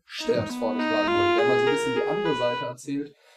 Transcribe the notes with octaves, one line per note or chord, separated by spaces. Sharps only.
D#4
B3
D#4
F4
G#4
A#4
G#4
B4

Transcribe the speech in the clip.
der uns vorgeschlagen wurde, der mal so ein bisschen die andere Seite erzählt,